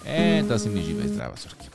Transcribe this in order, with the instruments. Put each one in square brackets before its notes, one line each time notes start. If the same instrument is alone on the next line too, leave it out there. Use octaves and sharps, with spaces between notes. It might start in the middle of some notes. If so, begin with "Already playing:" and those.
[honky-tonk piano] G#3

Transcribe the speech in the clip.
Е, та си ми жива и здрава, Сорки.